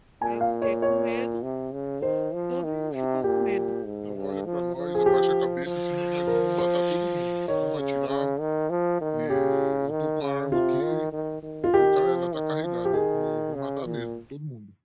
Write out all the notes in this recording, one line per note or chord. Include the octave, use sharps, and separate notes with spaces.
A#2 G#5
F5
C#5
C#5
C3
C#3
D#3 C5
F3
D#3
C3
A#2 G4
G#2
G2
F3
F3
G#4
G4
F3
A#4
C5
D#3 C#5
C#3
C#3
D#3
F3
D#3
C#3 G4
D#3
C#3
C3 F4
D#3
D#3
D#3
F4
D#3 G4
F3
D#3
F3
G4
D#3 G#4
C#3
A#2